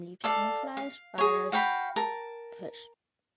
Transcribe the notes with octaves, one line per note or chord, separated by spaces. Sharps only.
A4 D5 F5
F5
G#4 C#5
F#4 F5 G5 B5
A#4 A5